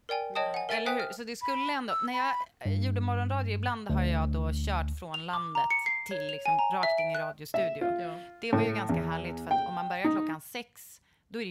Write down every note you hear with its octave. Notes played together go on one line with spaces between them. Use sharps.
A#4 D5 G5 G#5
C#5 D#5 G5 A5 D#6
F#5 G#5
A#4 E5 G#5 A6 D7 D#7
C5 G5 G#5 D#6 F#6 B6
F6
B5
E6
B5
G2
D2
F7
D6
A#5
C#7
C7
C#5
F7
G#5
A#5
E5
D7
F#6
E5
F4
A2
E2
G5
D#4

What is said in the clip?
Nej. Eller hur? Så det skulle ändå, när jag eh, gjorde morgonradio, ibland har jag då kört från landet till liksom rakt in i radiostudio. Ja. Det var ju ganska härligt för att om man börjar klockan sex, då är det